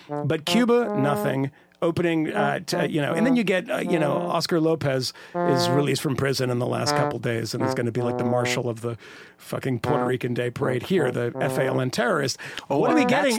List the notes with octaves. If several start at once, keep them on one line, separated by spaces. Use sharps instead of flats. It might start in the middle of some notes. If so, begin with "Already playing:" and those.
D3
F3
G#3
G#3
F3
E3
F3
F3
D3
C3
B2
B2
A2
B2
C3
B3